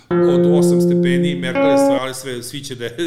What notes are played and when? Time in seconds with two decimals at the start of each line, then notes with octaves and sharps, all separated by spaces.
0.11 F3
1.55 C#4